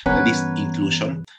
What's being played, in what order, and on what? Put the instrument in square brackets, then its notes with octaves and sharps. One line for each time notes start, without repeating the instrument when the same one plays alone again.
[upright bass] G2 E3 [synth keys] B3 A#5 G#6 [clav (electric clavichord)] C#4 F#5 [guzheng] B4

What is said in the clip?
that is inclusion